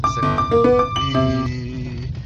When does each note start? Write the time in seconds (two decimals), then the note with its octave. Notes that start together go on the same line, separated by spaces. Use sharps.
0.04 D6
0.23 G1
0.38 D6
0.51 A#3
0.64 B3
0.79 D6
0.96 F#7
1.15 C3